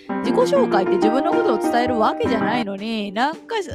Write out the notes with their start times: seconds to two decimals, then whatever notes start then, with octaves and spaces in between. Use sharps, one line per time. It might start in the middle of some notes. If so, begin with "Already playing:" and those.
0.09 G3 C4
0.24 F3 A#3
0.40 F3
0.55 F3 A#3
0.71 F4 A#4
0.86 F4 A#4
1.02 D#4 G4
1.33 F4 A#4
1.64 D#4 G4
2.25 G3 C4
2.41 D#3 G3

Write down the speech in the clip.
自己紹介って自分のことを伝えるわけじゃないのになんか